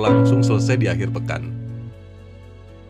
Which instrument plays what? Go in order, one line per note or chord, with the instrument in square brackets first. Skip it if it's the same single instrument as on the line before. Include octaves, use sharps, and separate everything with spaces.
[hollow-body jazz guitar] A#2 C#4 B4